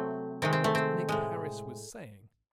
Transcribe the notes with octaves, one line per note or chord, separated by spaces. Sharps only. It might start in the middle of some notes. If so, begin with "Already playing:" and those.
Already playing: C3 F#3 A3 C4
C3 D#3 G#3 C4
C4
A3
C4
A2 G#3